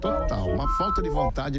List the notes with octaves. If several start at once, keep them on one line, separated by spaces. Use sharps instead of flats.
D4 C#5 E5 E6
D#5
F#4 A4 D#5 E5
C6 E6
A4
C5 F5 G5 B5